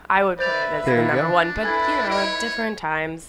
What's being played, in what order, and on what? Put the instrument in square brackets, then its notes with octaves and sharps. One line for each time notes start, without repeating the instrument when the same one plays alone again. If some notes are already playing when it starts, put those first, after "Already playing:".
[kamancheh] B4 E5 [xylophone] C5 G6 F7 [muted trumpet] D5
[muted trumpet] D4 [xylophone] F5 G#6
[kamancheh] E4 B4 [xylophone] A4 G#5 G#6
[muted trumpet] C#5 [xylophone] D#5 D7